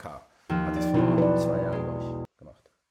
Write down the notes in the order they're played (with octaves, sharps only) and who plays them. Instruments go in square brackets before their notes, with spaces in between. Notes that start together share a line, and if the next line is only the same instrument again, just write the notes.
[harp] D#2 F3
D5
[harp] B1 E2 [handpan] B2 E4
[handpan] B4 D5
[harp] G#3